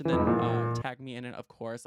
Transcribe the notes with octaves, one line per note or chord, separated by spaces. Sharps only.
E3
F2
G#2
A#2